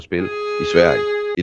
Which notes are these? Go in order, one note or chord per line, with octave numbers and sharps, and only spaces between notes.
G#4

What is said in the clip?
spil i Sverige i